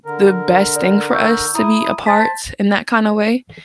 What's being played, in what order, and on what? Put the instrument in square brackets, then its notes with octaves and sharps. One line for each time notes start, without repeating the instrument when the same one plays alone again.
[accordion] D3 A#4
[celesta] A4 D5
C#6 E6 G6
[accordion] E4 D#6 [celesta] A#5
[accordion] C5 [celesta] A5 A6 B6